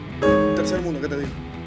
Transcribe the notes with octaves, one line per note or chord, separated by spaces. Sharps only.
G#2 D#3 G#4 C#5